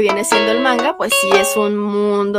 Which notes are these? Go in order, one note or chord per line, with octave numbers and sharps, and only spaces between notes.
E4
E4 A#4 C#5
F#4
C#5
G#3 G4